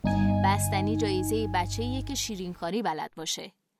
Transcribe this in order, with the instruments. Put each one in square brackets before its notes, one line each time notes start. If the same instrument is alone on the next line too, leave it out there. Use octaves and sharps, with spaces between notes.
[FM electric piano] G1 D#4 G#5